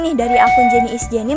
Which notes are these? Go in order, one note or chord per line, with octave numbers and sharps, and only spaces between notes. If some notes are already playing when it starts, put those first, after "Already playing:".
F#5